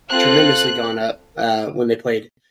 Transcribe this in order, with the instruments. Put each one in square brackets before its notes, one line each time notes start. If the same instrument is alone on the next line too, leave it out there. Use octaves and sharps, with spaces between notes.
[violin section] C4 F4 A4 F#6